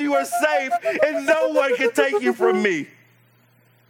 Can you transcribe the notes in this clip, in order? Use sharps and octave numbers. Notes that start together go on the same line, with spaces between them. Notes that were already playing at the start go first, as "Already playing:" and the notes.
F5
F5
F#5
F5
E5
D#5
E5
E5
C5
C5
B4
A#4
A4
G#4
F#4
F#4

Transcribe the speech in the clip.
You are safe, and no one can take you from me.